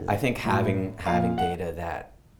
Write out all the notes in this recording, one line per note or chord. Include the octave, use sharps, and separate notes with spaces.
A2 F#3
A#2 F3 F5
F#5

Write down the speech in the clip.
Is, I think having having data that